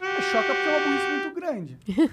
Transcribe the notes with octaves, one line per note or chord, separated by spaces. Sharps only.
F#4 G4